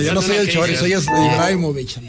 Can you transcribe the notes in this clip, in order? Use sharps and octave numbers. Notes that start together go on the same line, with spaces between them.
D#3 B3 A5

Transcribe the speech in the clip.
Yo no soy el Chori, soy Ibrahimovic.